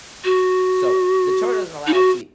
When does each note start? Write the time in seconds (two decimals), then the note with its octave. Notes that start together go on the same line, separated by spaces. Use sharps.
0.24 F#4
1.87 D#4
1.94 F#4